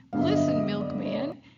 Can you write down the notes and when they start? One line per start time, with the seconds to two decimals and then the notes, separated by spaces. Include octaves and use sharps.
0.13 G2 D3 F#3 B3 F5
0.21 E5
0.29 D#5
0.36 E5
0.47 D#5
0.81 D5
1.05 C#5
1.13 D5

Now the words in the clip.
Listen, milkman.